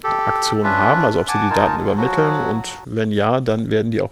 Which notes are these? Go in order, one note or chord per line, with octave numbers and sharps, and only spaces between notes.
G4 A4
C#4 D4 F4 B4 E5
F#5 G#5 A5 D6
D#4 F4 A#4 G#5 A5
D3
F3 F#3 F#4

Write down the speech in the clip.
Aktionen haben, also ob sie die Daten übermitteln und wenn ja, dann werden die auch